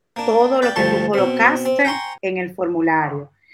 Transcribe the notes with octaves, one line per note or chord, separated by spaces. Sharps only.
A#3 D4
B4 D5 G5
D2 G2 F3 G3 A5 C#6
B2 C4
C4
G5 G#5 A#5 C6 C#6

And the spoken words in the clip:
todo lo que tú colocaste en el formulario.